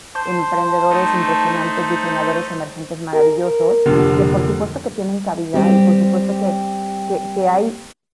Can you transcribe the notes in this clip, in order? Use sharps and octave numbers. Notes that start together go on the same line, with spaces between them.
C5 A5
A3 D#4
A#4
F1 A#2 D3
G3 C4 G4